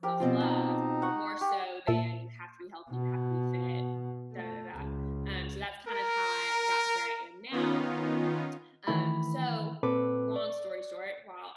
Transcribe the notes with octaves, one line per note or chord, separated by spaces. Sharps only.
F3 G4 A#4
B2 C4 F4
D#4 A5
F#5 C#6
G4
A#2 E5 A5
B2
A3
C#2
A#4
D#3 B3 C#4 D#4 F4
D#3 E3 A3 E4 B5
A#2 C4 A4 B4 D6
D5